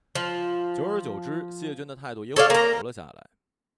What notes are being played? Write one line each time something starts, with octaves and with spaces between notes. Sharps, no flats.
F3
A4 C#5 D5 F5
A#3 A#5